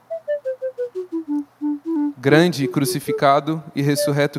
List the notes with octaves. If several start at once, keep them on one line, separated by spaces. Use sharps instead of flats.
E5
D5
C5
C5
B4
F#4
E4
D4
D4
E4
D4
E4
F#4
F#4
A4
D5